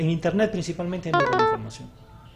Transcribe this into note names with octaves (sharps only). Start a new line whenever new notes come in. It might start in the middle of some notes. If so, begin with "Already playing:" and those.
F4
C#5
B4
F#4
A4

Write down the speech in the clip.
En Internet principalmente hay muy buena información.